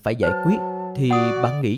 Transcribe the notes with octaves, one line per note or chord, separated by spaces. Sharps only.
F#3 B4 C5 A5
F#4 D5 F#5 D#6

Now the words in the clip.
phải giải quyết, thì bạn nghĩ